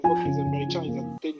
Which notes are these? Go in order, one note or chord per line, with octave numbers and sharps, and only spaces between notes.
F3 G#5
C#3
C#3
F3
A#3